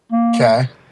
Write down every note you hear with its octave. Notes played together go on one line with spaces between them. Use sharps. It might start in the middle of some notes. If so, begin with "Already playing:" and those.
A#3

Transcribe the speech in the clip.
Okay.